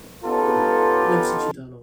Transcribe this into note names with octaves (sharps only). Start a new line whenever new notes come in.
B3 C#4 D#4 F4 G4 A4